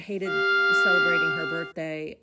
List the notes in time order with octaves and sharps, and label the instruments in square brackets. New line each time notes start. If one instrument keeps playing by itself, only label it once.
[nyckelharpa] G4 F5